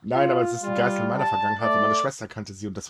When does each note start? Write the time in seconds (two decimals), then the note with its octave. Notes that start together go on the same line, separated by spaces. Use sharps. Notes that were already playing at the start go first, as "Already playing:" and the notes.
0.15 F4
0.63 G3 F4
1.18 A5
1.61 A3 D5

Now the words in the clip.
Nein, aber es ist die Geißel meiner Vergangenheit, weil meine Schwester kannte sie und das